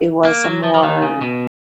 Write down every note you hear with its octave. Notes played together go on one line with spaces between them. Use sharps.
A#3
F#3
F3
F3
D#3
C#3
B2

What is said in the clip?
it was a more,